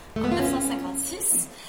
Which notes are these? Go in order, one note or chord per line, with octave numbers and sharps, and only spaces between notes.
A3
B3
F4
C#4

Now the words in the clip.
en 1956,